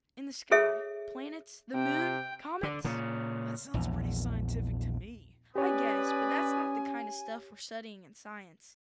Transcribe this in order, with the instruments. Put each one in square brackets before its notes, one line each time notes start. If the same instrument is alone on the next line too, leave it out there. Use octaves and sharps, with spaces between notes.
[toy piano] G#4 A4 C#5 E5
[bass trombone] C3 [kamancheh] G5
[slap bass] D3
A#2 C#3
A#1 E2
[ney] C#4 [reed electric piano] G4 C#5 [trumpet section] B4 D5 D#6 [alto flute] G#5